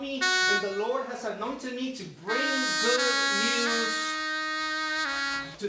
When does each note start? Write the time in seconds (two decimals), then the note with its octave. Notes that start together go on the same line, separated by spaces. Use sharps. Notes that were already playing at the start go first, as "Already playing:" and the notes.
0.22 F#4
2.29 D#4
2.98 C#4
3.67 D#4
5.05 C#4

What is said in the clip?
me, and the Lord has anointed me to bring good news to